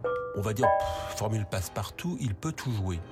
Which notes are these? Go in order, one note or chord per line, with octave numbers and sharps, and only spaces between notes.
B4 D6
D5 D#5 G5 B5